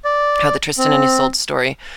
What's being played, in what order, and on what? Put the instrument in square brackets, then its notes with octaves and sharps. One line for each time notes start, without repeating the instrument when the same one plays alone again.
[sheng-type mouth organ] D5
C4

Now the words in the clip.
How the Tristan and Isolde story